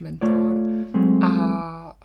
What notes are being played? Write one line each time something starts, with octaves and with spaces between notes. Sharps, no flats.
A3 F4 C#5 D5
F#3 G#3 A3 C4